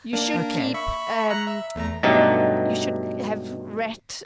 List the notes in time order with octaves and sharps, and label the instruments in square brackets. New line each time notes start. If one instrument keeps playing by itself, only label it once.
[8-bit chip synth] A#3 D4
E5 B5 C#6
A#5 F#6
E5
E2 A3 A#5
[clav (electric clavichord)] G2 B2 F#3 A3 D#4 G4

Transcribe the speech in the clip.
you should Okay. keep. Um, you should have rat.